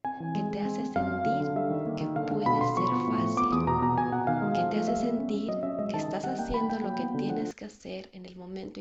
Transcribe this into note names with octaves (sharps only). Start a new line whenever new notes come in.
C4 G#5
E3
G#3
G#3
C4
C4
F#2 F5
F#3
D3
D3
G3 E5
D#3
A#3
D#3
D3 F5
D3 F5
B2 B5
B2 C6
F3 C#6
B3
A2
F3
B3 D6
E2 D#6
B2 A#5
B2 A#5
B2 G#5
B2 F#5
D#3 F5
G#3
F3
A3
G3 E5
B3
C#4
C#4
F#3 D#5
C#4 E5
G#3 D#5
D#3 A5
D#3
G3 F#5
A#3 G5
A#3 B5
A#3 G5
F#3
B3
D3
F3 F#5